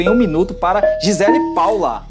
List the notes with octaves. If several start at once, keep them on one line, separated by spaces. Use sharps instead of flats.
B4
D#5
E4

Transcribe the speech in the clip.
em um minuto para Gisele Paula.